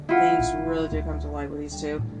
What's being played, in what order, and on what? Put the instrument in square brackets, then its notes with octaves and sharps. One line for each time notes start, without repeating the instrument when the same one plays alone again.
[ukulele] E4 F4 F#5